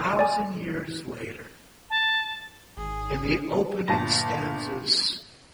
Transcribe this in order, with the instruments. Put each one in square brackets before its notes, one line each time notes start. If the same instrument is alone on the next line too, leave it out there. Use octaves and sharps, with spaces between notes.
[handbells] D5 G#5
[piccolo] A5
[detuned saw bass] G#1 [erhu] G#4
[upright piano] G1 A#2 A5 A#6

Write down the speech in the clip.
thousand years later, in the opening stanzas